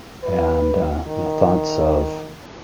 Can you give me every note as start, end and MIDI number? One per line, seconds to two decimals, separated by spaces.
0.24 0.91 71
1.08 2.39 51